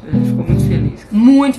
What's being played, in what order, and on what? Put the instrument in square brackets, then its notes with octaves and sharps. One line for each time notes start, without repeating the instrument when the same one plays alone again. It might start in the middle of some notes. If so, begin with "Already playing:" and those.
[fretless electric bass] B2 G#3 A#3 B3
C#2 A#2 D3 G3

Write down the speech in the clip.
a gente ficou muito feliz. Muito